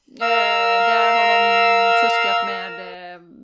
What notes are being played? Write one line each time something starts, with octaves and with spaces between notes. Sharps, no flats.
A#4 F5 E6